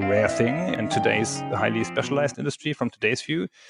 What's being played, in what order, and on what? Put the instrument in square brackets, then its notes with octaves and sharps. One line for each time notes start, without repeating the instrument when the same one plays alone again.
[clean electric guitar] C4 [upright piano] F5
[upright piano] E5
D#5
[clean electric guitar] E3 [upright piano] E5
[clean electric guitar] B3 [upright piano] F5
[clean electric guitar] D#3
[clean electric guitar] F#2 [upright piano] G5
[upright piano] G#5
[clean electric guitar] C#3 [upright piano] G5
[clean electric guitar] D#4
F3
C4
B2